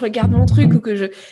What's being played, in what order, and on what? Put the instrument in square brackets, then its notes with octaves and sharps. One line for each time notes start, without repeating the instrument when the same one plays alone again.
[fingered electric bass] G2 F#3
D2 G2 F3
A2
B2 D#3 E3 A#3